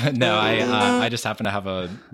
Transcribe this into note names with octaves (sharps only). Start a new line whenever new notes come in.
F3
D#2
B2
B3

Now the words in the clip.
no, I uh, I just happen to have a